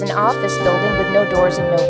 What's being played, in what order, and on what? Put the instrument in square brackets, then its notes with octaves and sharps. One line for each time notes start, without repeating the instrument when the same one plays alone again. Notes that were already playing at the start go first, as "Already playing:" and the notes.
[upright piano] C3 [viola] D5
[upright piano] D#3 G3 C4 D#4
C3
D#3 G3 C4 D#4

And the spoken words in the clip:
an office building with no doors and no